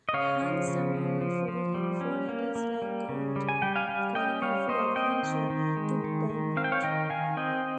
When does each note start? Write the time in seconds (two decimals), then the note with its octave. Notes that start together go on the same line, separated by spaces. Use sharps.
0.09 D#5
0.13 C#3 C#5 F5
0.41 F3
0.68 C#3
0.94 F3
1.21 F3
1.48 F3
1.74 G3
2.01 C#4
2.29 A#3
2.56 A#3
2.82 G3
3.09 C#3
3.36 G3
3.49 G#5
3.62 G3 G5
3.76 F5 G#5
3.89 G3
4.15 C#4 D#5 G5
4.42 G3 C#5 F5
4.68 A#3 C5 D#5
4.96 C4 D#5 G5
5.23 D#3
5.50 D#3
5.77 G#3
6.04 D#3
6.30 D#3
6.57 C4 F5
6.64 G5
6.72 C#5 F5
6.83 D#3 D#5 G5
7.10 D#3 F5 G#5
7.37 C4 D#5 G5